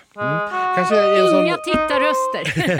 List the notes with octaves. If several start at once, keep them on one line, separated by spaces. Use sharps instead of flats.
G#3
F#4
D#5
D#4
C5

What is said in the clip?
Mm. Kanske en sån... Inga tittarröster.